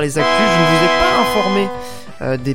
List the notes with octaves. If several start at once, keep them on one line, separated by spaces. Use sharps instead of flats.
B3 E4 G#5 C6